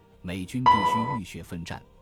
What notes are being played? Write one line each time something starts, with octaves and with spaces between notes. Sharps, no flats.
B5